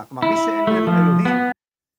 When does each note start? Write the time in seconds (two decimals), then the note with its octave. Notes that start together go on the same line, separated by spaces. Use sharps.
0.22 E4
0.67 A3
0.87 F3
1.25 B3